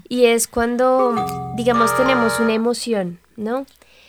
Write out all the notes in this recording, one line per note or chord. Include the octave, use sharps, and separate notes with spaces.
G#4
C2 F2 F#5 D#6
G#4 A#4 D5 D6
A5 C6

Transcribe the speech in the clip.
y es cuando, digamos, tenemos una emoción, ¿no?